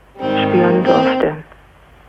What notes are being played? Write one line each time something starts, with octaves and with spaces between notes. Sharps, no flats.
G#2 D#3 G3 C4
A#3
C4